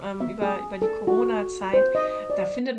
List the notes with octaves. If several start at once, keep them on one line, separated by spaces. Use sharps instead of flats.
E5
G#4
A4
F#4
C5
D#5
D5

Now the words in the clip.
ähm, über, Mhm. über die Corona-Zeit. Da findet